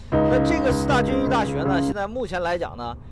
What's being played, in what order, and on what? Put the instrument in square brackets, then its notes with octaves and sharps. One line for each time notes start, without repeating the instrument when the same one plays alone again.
[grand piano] C#2 D#4
C#3
C#3
C#2
C#2
C#3
C#2
C#3
C#3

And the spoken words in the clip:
那这个四大军医大学呢，现在目前来讲呢，